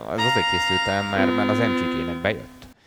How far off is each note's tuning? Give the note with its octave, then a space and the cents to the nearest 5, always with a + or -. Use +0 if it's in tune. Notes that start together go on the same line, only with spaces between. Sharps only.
F5 +0 A#5 +0
C4 -45 F4 -20